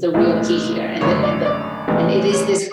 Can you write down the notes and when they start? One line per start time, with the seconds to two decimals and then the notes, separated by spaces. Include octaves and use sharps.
0.14 B1 A2 G#3 B3 E4
1.01 G#1 F#2 D3 A3 C#5
1.23 D5
1.45 D5
1.88 A1 A2 E3 G#3 B3
2.32 C#5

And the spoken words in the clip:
the real key here and the and the and it is this